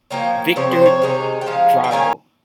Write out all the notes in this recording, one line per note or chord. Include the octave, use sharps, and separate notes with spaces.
F3 A#3 C#4 G5
C3 F3 C4 C#5
C5
C#5
C3 D#3 G#3 D#4
G5
F3 G#3 D#4 F5
G5
D#3 A#3 C#4 G#5